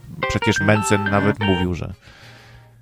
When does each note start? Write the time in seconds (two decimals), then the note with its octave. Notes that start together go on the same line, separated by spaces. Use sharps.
0.23 G4 C5
0.42 A#4
0.56 D#3 G6
0.74 G4 A5 E6
1.06 C#3 G#3 D4 G6
1.41 A4 A#4 G5 A#5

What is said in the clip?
Przecież Mencen nawet mówił, że